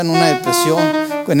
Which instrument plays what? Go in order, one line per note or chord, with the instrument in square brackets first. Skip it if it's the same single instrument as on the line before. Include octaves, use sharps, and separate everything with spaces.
[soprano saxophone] F#4
F4
D#4
D#4
D4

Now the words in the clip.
en una depresión en